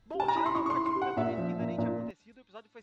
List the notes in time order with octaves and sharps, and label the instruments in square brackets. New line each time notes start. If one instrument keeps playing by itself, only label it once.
[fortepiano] G4
[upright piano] A5
A#5
[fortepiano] E4 [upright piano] B5
[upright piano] C6
[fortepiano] E4 [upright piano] C#6
[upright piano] C#6
C6
[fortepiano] E4
[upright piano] C6
[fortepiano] G4
[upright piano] F#5
[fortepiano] A#2 [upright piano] E5
[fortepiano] F3
A#2
A#2